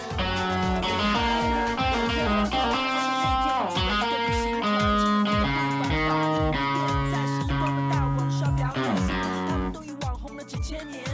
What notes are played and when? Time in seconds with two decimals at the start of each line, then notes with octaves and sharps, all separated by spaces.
0.20 F#3
0.84 F#3
0.99 G#3
1.14 A#3
1.79 C4
1.94 A#3
2.10 A#3
2.26 G#3
2.53 C4
2.64 A#3
2.73 C4
3.65 F3
3.77 F#3
3.89 G#3
4.01 A#3
4.64 G#3
5.27 G#3
5.44 C#3
5.91 D#3
6.54 C#3
7.50 C#3
8.76 C3
8.93 F#2
9.09 F#2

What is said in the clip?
厉害了，我的国。话说那天我组了一个旅行团，这人有点不犯法。力无边，在时光的大网上表演，殊不知他们都已网红了几千年。